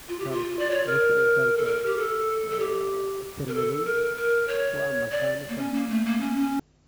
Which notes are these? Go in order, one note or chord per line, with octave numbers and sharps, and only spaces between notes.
F4
G4
F4
D5
C#5
A#4
A4
A#4
G4
A4
A4
G4
A#4
A4
A#4
A#4
C#5
D5
A#3
C#4
A#3
A3
A#3
C#4
C#4